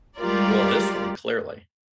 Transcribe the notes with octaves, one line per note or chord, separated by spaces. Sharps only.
G3 G#3 F4 G4 A#4 D5